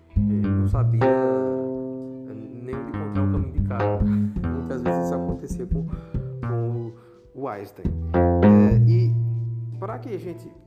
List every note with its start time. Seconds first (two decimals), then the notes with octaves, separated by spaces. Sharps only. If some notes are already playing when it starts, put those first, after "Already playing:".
0.16 G#2
0.44 G2
0.72 A#2
1.01 C3
2.72 A#2
2.93 G#2
3.15 G2
3.36 E2
3.57 G2
3.79 G#2
4.00 G#2
4.36 F2
4.43 E2
4.85 F2
5.29 E3
5.50 F3
5.71 E3
5.92 E3
6.14 C3
6.43 A#2
7.85 E2
8.14 F2
8.42 G#2
8.71 A#2